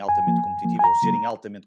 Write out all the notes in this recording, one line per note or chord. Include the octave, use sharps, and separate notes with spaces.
F#2 G#5
F3 A#3
F#2
F3 A#3
G#5
D#2 A#5
C#3 F#3 A#3